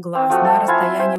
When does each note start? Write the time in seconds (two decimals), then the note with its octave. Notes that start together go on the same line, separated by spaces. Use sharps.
0.15 C4
0.30 F3 A3 F#4
0.45 A4
0.68 E4 F4 G#5
0.83 E5
1.00 C5